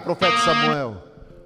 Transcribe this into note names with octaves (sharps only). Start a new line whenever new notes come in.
A#3 D#6